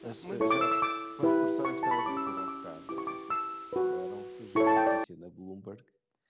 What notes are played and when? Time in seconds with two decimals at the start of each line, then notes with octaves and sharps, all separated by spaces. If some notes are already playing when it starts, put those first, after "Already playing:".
Already playing: E4 G4
0.40 E4 A4 C#5 C#6
0.51 D6
0.61 E6
0.71 E6
0.82 D6
1.23 E4 G4 B4
1.65 C#6
1.83 A5
1.91 B5
1.99 C#6
2.06 C#4 G4 C#5 D6
2.17 E6
2.27 D6
2.37 E6
2.48 D6
2.89 E4 G4 B4 D6
2.98 C#6
3.07 D6
3.30 E6
3.73 F#4 B4
4.55 E4 A4 C#5 C#6
4.67 A5
4.77 G5
4.87 D5